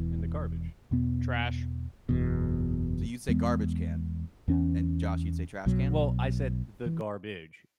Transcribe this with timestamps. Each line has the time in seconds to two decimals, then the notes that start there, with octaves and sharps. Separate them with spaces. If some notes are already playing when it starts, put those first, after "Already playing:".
Already playing: E1 E2 E3
0.91 E2 B2 B3
2.09 F#1 E2 B2
3.28 E2 E3 G#3 B3
4.48 E2 E3 C#4
5.66 B1 B2 F#3
6.86 E3